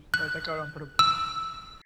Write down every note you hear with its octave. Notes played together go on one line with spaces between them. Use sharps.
F#6
E6